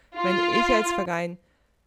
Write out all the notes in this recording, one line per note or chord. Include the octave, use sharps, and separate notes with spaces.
F4